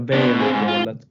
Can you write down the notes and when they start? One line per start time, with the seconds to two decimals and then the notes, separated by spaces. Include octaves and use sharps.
0.13 B3 D4
0.26 B2
0.40 C4 G#4
0.55 G#2
0.68 F4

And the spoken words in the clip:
BM-uppehållet